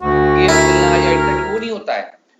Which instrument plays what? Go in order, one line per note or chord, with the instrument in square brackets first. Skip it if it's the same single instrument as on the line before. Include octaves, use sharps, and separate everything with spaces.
[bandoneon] D2 [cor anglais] F#4
[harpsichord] E4 [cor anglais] A#4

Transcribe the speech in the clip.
गेम खेलना या इंटरटेन वो नहीं होता है।